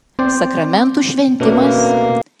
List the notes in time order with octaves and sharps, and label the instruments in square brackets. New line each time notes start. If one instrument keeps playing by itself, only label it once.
[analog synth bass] C4 [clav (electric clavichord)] C5 D5 G5
[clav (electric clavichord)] B2 A3 D4 [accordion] A#3 [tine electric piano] C#4 A4 B4